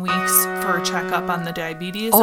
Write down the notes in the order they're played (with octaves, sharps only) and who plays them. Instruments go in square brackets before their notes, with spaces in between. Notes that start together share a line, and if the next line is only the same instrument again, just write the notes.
[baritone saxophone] F#3 [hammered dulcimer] F#4 D#5 [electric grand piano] D#6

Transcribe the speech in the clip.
weeks for a checkup on the diabetes? Oh